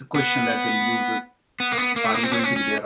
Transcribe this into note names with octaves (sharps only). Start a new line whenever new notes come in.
B3
B3
A#3
B3
A#3
A3
A#3
C4
C#4
C4
C#4
C#4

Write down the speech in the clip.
a question that will you are you going to be there